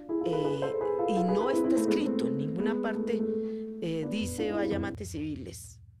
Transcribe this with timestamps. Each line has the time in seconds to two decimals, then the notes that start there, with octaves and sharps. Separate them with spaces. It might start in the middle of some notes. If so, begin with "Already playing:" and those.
Already playing: D4 F4
0.09 E4 G#4
0.21 F4 A4
0.33 G#4 B4
0.44 G#4 B4
0.62 A4 C5
0.81 G#4 B4
0.99 F4 A4
1.16 F4 A4
1.28 G#4 B4
1.40 G#4 B4
1.52 C4 E4
1.64 C4 E4
1.76 A3 C4
1.88 G#3 B3
2.05 A3 C4
2.59 G#3 B3
2.95 A3
3.07 G#3
3.19 A3
4.02 B3 D4
4.38 D4 F4
4.50 E4 G#4
4.62 C4 E4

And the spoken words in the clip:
eh, y no está escrito en ninguna parte, eh, dice vaya mate civiles.